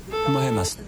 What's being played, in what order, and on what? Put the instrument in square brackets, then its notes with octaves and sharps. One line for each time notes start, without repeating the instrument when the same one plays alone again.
[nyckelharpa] A4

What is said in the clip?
مهم است.